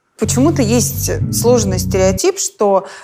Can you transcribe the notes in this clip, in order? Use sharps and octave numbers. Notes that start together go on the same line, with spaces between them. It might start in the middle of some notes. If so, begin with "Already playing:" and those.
F#1
D1 G1
A#2 D3 F#3 G#3
B1 F#2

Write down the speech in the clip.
Почему-то есть сложный стереотип, что